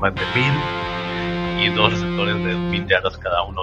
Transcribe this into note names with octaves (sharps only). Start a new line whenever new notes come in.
F3 A4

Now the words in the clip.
back de 1.000 y dos receptores de 1.000 yardas cada uno.